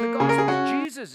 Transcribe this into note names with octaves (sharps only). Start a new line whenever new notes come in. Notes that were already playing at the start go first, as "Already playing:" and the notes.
Already playing: A#3
C#3 G#4
A#4
G#4
C#4 F#4